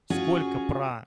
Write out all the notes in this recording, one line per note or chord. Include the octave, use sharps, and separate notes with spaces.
C#4 F4 F#4 G#4